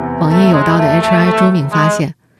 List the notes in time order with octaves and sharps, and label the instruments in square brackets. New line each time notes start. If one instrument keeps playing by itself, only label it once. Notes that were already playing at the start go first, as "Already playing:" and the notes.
Already playing: [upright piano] E2 C3 E3 B3
[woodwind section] A3
G#3
A3
A3
A3
G#3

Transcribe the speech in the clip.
网易有道的 HR 朱敏发现，